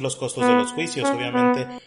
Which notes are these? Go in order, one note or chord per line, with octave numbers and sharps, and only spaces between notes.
B3
C#4
B3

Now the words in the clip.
los costos de los juicios. Obviamente,